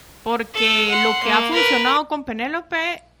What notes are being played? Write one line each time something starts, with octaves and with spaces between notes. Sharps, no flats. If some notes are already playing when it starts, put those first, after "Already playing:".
A4
F#5 C6
A#3
A#4 B4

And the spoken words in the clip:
Porque lo que ha funcionado con Penélope